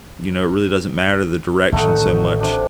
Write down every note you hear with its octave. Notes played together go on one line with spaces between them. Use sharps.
A1 D#3 A3 D#4 F#4
C3 D4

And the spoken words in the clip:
you know, it really doesn't matter the direction so much